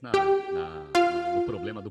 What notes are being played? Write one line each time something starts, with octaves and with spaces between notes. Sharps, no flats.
G4 G5
F4 F5